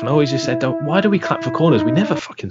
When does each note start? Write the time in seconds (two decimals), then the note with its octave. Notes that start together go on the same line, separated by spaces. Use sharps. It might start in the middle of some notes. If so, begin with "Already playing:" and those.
Already playing: E4
1.23 E4
1.67 D#4
2.00 D4